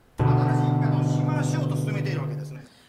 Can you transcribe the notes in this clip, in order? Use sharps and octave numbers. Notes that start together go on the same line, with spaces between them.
B2 D3